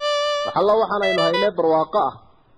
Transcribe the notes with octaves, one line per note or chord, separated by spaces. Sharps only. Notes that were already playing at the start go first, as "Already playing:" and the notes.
Already playing: D5
E5
D5
B4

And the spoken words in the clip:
Waxallo waxaanaynu haynay barwaaqo ah.